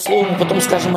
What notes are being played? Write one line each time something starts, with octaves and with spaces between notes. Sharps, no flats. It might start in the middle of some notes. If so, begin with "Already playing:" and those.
F#5 G5
F#3 G3
G2 E3
B3
G2 F4
B2 E3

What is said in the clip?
слова мы потом скажем